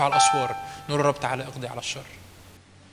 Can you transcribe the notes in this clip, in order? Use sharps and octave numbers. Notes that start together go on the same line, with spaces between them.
G5 A5 E6 D7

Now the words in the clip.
على الأسوار نقول الرب تعالى اقضي على الشر.